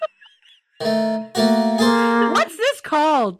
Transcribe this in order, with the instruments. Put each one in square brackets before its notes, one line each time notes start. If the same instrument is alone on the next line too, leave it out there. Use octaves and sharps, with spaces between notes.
[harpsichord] D#3 A3
A3 A#3 F#4
[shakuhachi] A#3 [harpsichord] G#4 A4 C5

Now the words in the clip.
What's this called?